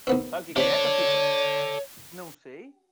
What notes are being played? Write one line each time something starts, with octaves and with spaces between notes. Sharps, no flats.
D#2 B3 C4
C3 G4 A4 C#5 D5 B5